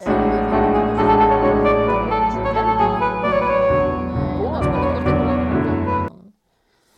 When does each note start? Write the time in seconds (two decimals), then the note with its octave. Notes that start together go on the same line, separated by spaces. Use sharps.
0.06 A1 A2 G#3 D4 F#4
0.51 A1 A2 G#3 A3 D4 F#4
0.74 G#4
0.97 A1 A2 G#3 D4 F#4 A4
1.09 A4
1.20 A4
1.30 C#5
1.42 A1 A2 G#3 D4 F#4 C#5
1.65 D5
1.88 A1 A2 F#3 B4
2.11 A4
2.34 A1 A2 F#3
2.45 C#5
2.56 A4
2.68 A4
2.79 A1 A2 F#3 G#4
3.01 B4
3.24 A1 A2 F#3 D5
3.33 C#5
3.41 B4
3.50 C#5
3.69 E1 E2 D3 F#3
4.15 E1 E2 D3 F#3
4.61 E1 E2 D3 F#3 D5
4.74 B4
4.83 C#5
5.05 E1 E2 D3 F#3 D5
5.28 C#5
5.51 F#2 D3 A3 E4
5.87 B4